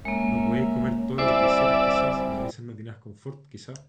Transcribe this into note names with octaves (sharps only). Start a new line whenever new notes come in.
G#3 A#3 C#4 A#4 E5
G3 C4 E4 C5 D5 E5 G#5